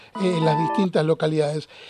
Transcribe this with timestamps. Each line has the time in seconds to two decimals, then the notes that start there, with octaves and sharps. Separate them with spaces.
0.15 A3 B5
0.33 B5
0.42 A5
0.56 E4 G4
0.70 D5